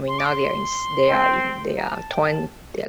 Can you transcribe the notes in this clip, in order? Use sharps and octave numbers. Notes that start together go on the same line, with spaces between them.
C6
D6
C6
C4
A#5
A5
G5
A5